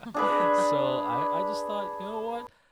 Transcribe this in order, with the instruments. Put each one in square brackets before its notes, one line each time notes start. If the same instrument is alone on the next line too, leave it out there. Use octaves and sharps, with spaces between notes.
[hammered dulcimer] D4 G#4 B4